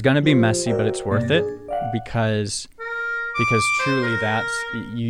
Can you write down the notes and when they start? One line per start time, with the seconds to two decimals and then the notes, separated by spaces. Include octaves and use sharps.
0.22 F3 F4 G4 C5
0.66 F#4 A#4 C5 D5 E5 G5
1.10 G2 B2 A#3 D5 A6 A#6
1.32 D4 G#4
1.68 D5 F5 F#5
2.80 A#4
3.35 D6
3.79 C5
4.03 A#4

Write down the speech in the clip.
gonna be messy, but it's worth it because because truly that's you